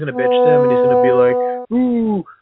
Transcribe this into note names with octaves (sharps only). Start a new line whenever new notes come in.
B3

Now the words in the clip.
gonna bitch to him, and he's gonna be like, "Ooh,